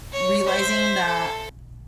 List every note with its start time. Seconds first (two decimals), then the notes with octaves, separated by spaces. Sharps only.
0.13 C#5
0.46 C5 E5
1.06 A4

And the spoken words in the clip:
realizing that